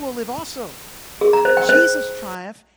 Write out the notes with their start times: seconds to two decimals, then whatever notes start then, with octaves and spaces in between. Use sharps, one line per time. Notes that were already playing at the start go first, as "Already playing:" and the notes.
1.21 G#4
1.33 A#5
1.45 C5
1.57 G5
1.69 C5